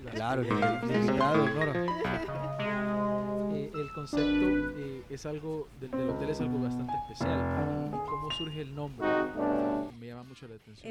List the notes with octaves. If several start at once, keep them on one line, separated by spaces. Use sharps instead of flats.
G#2
F5
A#3
G#3
C3
C6
A2
G#6
A#6
F3
B5
B1
C#3 D#5
C3 G#3
E6
G#1 D4 B4
C4
C#2
B2
G#5
F1
D3
G#4
C6
F7
G#1 C3 G#3 C4 D#4 F#4
G2 B2 A3 C#4 D4